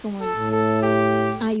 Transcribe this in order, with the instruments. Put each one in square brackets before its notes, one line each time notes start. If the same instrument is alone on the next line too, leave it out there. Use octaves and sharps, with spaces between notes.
[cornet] A4
[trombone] A2
[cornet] A4
G4